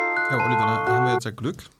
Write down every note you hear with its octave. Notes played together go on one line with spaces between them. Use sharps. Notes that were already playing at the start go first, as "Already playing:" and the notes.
Already playing: D#4 F4 A4 C7
F#6
A5
C#6
F#4 F#6